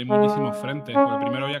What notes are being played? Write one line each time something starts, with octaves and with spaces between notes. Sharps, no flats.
G#3
C#4